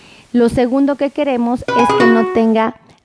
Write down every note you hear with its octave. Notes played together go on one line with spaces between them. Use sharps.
B4
G#5
G#4
F#4